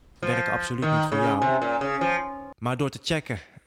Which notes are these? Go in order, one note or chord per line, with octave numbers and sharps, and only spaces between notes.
F3
D#3
C#3
C3
A#2
C#3
F3